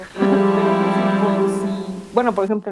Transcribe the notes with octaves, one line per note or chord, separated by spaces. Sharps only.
F3 G3 G#3 C4 E4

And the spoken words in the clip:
algo. Pero pues sí, por si, bueno, por ejemplo,